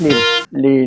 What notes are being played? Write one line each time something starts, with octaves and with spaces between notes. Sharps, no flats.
F4 A#4